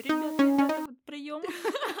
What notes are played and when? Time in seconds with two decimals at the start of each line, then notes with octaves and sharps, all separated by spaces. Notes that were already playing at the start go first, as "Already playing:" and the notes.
0.09 D#4
0.39 C#4
0.58 C#4
0.69 D#4